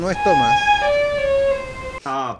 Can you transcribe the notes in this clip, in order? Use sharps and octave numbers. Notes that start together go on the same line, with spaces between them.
G#5
D5
C#5
C5